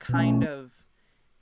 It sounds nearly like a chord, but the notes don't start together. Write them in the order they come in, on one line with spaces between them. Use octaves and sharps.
B2 C#4 A3